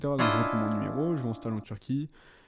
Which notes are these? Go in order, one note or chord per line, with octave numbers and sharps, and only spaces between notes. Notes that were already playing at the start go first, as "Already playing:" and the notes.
C#4 D4 E4 F4 D#5